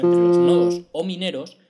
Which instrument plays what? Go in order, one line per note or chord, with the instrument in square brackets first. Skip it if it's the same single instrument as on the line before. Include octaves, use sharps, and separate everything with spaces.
[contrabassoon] F3